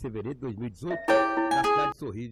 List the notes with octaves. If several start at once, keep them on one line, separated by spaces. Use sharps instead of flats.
E5
E4 G4 G#4 C#5 G5
E4
G#5
G#4